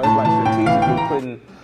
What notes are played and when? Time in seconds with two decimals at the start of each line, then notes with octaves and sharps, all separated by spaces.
0.03 A2 A5
0.25 E3 A5
0.45 A2 G5
0.66 E3 F5
0.82 G5
0.87 E3
0.97 A#5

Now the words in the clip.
it's mm-hmm. like strategically putting